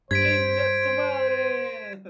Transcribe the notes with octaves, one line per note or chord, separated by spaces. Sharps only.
G2 C5 G#6 B6 D7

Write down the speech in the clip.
¡chinga su madre!